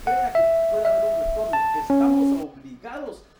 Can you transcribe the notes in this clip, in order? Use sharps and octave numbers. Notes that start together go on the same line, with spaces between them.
F#5
E5
E5
A5
C#4